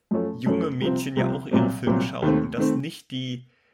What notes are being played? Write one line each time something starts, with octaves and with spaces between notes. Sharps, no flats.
F#2 F3 A3 C#4 A4
F#2 F3 A3 C#4 A4
C2 C3 F3 C4
C2 C3 F3 C4
C2 A#2 F#3 C4
C2 A#2 F#3 C4
D#2 D#3 A3 C4
D#3 A3 C4